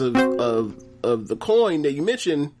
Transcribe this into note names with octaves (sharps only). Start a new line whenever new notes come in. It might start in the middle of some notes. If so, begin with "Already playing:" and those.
C4 F#4 C5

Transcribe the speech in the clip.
of, of, of the coin that you mentioned